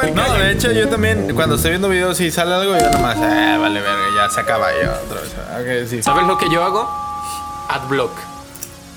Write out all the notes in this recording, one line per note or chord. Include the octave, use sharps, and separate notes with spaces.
D#3
D1
F#1
C#2
A1
A2
C#4
F#2
G2
A#2
A#2
D#2
F5
D#4
D#6
C#5
G#5 D6